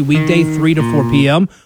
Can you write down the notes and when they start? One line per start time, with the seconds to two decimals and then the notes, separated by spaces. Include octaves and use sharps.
0.15 D#3
0.80 A#2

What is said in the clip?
weekday, 3 to 4 p.m.